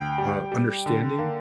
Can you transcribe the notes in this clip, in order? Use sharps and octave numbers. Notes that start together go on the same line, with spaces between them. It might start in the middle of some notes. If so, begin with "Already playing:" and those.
Already playing: D2 G5
G3
G3
D3
A#3